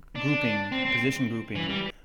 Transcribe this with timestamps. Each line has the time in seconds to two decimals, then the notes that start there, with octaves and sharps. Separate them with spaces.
0.16 D4
0.72 C4
0.85 C4
1.56 E3
1.69 G3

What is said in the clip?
grouping, position grouping,